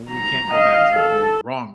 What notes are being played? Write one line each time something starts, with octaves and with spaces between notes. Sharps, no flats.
A#5
D#5 F5
A4